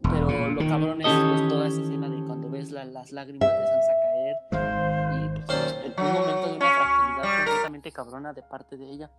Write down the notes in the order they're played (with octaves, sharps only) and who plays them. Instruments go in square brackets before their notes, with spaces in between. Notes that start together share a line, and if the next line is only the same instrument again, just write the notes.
[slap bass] E1
A#2
D#3
[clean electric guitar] D#3 E3 C#4 G4 A4 D#5
[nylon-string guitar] E5
[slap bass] G#1 D#3 G#3 [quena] C5 [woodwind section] F5
[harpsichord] D#2 C#4 C5 [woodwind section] B2 F#3 [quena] D5
[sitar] F#3
C#4
G3
A#4